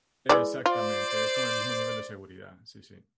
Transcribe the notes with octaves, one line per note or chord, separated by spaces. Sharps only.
E3 G#3 D5
F4 C5 D5